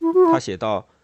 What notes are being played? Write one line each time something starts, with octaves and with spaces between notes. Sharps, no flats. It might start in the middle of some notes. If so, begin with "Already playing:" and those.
E4
F#4
E4